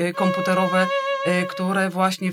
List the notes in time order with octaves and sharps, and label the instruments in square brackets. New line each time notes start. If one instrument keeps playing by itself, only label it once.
[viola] C#5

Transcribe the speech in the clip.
y, komputerowe, y, które właśnie